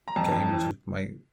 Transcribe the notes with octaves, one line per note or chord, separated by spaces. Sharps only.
A#5
F2 A5
F2
E3